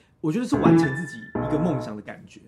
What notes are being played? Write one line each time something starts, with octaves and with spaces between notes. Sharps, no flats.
D2
E3
A6
B1